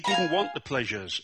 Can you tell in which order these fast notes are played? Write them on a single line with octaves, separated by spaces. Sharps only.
B5 A#5 F5 G#5